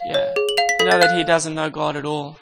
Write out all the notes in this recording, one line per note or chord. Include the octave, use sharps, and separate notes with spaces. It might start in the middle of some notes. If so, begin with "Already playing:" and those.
Already playing: F5
C#5
G#4
F#7
F5 F7
B6
A4 B6
A6
F5 F#6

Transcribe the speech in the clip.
Yeah. You know that he doesn't know God at all.